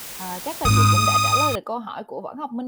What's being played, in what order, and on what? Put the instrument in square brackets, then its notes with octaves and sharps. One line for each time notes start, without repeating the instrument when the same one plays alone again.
[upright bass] G#2 C4 [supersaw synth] D#6